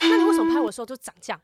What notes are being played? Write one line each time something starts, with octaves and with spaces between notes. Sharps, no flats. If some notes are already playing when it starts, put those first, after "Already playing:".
E4